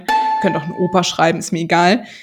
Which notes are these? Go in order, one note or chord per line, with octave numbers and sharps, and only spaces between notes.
A5